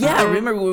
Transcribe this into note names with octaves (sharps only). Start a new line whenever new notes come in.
D#3
G#2
G#3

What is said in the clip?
yeah, remember we